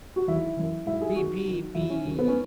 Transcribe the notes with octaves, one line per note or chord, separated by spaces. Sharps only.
F#4
E2 D#3 F#3 E4
F#2 E3
G#2 F#3 E4
G#4
F#2 D#3 F#3 F#4
F#2 D#3 F#3
E2 D#3 F#3 E4
C#4
D#2 D#3 F#3
B3
C#4